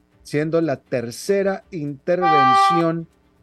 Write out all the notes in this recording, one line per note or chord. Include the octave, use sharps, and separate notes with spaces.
G4 G5